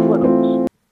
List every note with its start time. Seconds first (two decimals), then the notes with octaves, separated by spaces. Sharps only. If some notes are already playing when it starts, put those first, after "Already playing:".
Already playing: E3 A3 C4 F4
0.22 E3 A3 C4 F4